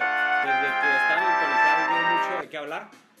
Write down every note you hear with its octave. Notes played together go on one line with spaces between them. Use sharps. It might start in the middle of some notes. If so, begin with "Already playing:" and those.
Already playing: A3 D4 F4 F#5
G#3 C4 F4 G5
G#5
G3 C4 E4 G4 A5
G3 C4 D#4 G4 A#5